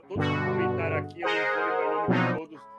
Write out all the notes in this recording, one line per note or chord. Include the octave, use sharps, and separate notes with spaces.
G2 B2 D3 F#4
G#4 A#4 C5 D#5 F#5
B2 F3 F#3 C4 D4 D#4